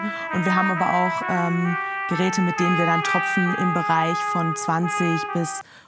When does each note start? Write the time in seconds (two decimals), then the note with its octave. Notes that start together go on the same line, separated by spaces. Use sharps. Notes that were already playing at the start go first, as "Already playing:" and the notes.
Already playing: E4
0.29 D#4
0.76 E4
1.21 F#4
1.65 G4
2.11 A4
2.57 G#4
3.02 G4
3.47 G#4
4.83 G#4
5.28 G4